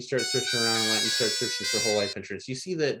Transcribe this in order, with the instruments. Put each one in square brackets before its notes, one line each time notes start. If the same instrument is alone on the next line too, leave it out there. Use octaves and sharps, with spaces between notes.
[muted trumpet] F#5
G5
C#5
B4
C5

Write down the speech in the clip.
start searching around a lot, you start searching for whole life insurance you see that